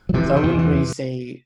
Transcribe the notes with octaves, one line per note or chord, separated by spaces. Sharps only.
F#3
C3 E3
D#3
E2
E3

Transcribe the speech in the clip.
So I wouldn't really say